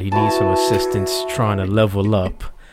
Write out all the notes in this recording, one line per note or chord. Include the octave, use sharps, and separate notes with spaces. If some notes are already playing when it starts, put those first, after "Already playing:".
E4 F#4 B4 A5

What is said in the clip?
He needs some assistance trying to level up.